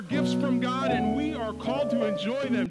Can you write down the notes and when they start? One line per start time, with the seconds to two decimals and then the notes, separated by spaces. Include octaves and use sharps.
0.10 B2 F#3 B3
0.82 E5
0.88 E2 D3 A3 E4 F#5
1.65 C#3 G#3 D4 E5
1.77 D5
1.88 C#5
2.00 D5
2.43 B2 G#3 B3